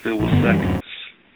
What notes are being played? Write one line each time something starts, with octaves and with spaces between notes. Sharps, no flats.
A#1
F1 G2 D3 B3
F#2 E3 G3
D1 F#2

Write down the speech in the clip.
it was seconds.